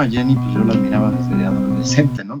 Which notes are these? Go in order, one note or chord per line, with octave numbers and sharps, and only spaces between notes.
B2
B2
G3
C4
B2
B2
G3
C4
B2
B2